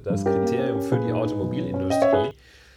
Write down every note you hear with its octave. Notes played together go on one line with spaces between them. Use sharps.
G2
C#4 G4 A#4
A#3
C#4
C#4
A#2 G#4 B4
D#4
D#4
B1
C#4
C#4
C#4 D#5 G5
C#5 E5
G#4 B4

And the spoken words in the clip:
das Kriterium für die Automobilindustrie,